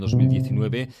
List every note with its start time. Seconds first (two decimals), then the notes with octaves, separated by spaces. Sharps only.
0.06 A2
0.13 B2
0.20 C3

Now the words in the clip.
2019